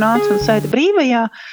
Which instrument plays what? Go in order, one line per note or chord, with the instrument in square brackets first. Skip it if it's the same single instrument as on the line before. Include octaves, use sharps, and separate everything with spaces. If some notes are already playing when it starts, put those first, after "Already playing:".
Already playing: [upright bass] D3
[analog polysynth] G#4
[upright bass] D3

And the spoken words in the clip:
nāc un sēdi brīvajā,